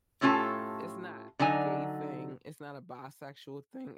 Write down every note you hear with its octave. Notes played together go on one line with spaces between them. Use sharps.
A2 A3 C#4 F4 G4 A4
D3 F#3 D#4 G#5